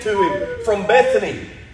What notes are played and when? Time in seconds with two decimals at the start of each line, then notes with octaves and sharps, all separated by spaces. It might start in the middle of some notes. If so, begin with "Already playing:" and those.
0.14 B5
0.28 D5
0.40 B4
0.56 A#4
0.71 D#5
0.88 G#5
1.00 C5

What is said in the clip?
to him from Bethany,